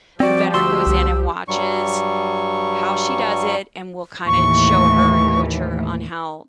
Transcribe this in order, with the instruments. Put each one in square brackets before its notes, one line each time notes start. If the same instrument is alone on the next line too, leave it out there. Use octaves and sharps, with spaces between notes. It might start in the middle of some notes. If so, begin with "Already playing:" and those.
[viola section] F3 G3 G4 [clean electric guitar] C4 F#4 [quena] D5
[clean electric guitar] D2 F#4 C6 [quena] E6
[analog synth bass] C2
[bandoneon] G2 F#3 G3 C#6
[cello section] D#2 A2 E3 [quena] C#6